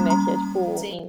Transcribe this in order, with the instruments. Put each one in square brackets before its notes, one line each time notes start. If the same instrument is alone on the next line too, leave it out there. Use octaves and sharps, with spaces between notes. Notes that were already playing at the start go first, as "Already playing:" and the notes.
Already playing: [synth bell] G3 A#3 C#4 A#5
A#5